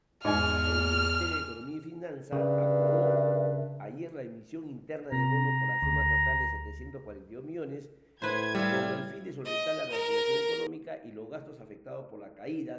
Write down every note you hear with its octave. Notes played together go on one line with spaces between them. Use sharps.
E2 G#2 D#5 G#5 F6
G2 C#3 A#4 B4 E5
C3 A#5
D2
A2 B4 C5 G#6
G3 E5 F5
D#5
A#4